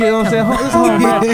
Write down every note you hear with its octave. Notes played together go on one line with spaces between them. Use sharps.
E5
C6
E4
G4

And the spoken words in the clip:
You know what I'm saying? Hum- It's humble brag.